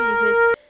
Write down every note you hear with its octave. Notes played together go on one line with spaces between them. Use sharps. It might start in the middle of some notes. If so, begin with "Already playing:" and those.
Already playing: A#4